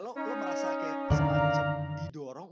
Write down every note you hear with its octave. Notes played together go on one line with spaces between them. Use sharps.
C#4 D#4
F#2 D3 D#3 D5 F5 A#5